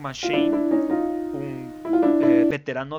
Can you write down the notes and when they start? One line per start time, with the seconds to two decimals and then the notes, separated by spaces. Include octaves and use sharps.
0.23 F4
0.33 D4 E4
0.52 D4 E4
0.71 C#4 D#4
0.90 D#4 F4
1.85 E4
1.93 F4
2.02 D4 E4
2.23 D4 E4